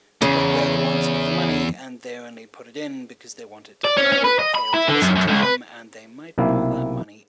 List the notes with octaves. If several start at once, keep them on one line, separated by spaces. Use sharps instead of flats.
E2 C#3
D5
C#4
C#4
B4
D#5
B5
E4
D3
F#2
F#2
C#2
B4
B1 C3 A#3 E4